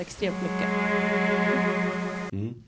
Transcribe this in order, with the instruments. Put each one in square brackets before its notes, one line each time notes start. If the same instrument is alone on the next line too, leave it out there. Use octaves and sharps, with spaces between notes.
[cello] F#3 G#3